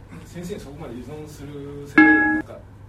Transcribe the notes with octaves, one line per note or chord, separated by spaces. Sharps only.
D#4